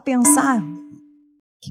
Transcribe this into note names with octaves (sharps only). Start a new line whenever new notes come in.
D4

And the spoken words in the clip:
pensar, que